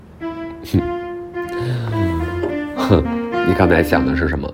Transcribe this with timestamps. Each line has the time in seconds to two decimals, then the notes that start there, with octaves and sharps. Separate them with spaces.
0.20 E4
0.77 F4
1.34 F4
1.91 E4
2.20 F4
2.48 D4
2.77 C4
3.05 A#3
3.33 F4
3.62 D4
3.90 C4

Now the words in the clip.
哼，哼，你刚才想的是什么？